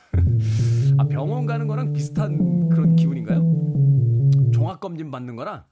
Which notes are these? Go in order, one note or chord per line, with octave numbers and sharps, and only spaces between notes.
F2
A#2
A2
A#2
C#3
D3
D3
F3
E3
E3
E3
D3
C#3
A#2
C#3
A#2